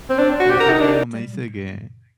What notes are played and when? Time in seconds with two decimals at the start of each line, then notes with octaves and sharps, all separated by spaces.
0.10 C4
0.19 D4
0.40 F#4
0.50 G4
0.60 A#4
0.70 D#4
0.80 D4